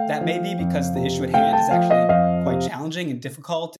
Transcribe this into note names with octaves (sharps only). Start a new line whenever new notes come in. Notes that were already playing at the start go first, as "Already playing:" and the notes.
Already playing: A3 F5 G5
F3
F2
C3
A3 F5 G5
G5 A5
F3 F5 G5
D#5 F5
F2 D#5 F5
C3